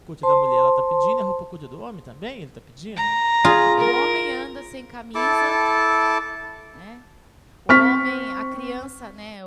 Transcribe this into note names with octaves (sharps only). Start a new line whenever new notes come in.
C5 A5 C6
A#5
F4 G#4
A#4
E4 A4 A5 D6
C4 C#6 F6 B6